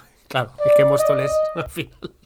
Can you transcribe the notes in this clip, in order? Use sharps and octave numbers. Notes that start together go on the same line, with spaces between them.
D5
D#5